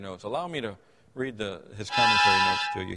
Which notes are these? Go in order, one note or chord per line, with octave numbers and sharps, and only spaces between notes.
G#5 B5 E6 F6 G6 A6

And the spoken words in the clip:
notes. Allow me to read the, his commentary notes to you.